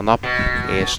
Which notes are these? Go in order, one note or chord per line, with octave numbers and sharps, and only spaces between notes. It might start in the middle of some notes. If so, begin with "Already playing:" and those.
B2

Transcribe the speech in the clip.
nap, és